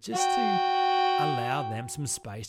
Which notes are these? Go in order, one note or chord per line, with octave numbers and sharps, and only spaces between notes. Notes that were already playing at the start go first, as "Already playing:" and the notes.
F#4 G5